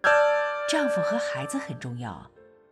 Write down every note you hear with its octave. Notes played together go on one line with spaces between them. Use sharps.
D5 A5 E6 F6 G6 G#6